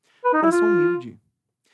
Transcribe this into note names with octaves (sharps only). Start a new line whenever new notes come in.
B4
D#4
E4
F4